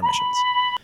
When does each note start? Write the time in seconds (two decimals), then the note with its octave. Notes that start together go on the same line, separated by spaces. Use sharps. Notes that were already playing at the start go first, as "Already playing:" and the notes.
0.02 A#5
0.06 B5